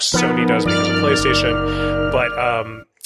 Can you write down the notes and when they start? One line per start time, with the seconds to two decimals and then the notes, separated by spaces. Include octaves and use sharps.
0.14 F3 B3 D#4 A#4
0.66 G2 F3 D5 F6
1.19 F#1